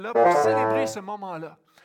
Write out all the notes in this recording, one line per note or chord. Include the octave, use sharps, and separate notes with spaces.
A#2
F3
D3
A2